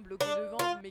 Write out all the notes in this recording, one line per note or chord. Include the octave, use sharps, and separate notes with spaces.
D4
F4